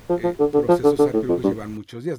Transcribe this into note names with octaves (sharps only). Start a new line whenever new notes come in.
F3
F3
D3
D3
F3
D3
D3
A2
F2
G2